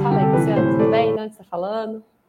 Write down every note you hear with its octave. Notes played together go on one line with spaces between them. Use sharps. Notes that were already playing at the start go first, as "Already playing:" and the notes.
Already playing: D3 G3
C3 G4
A4
E3 B4
A2 C5
A3 D5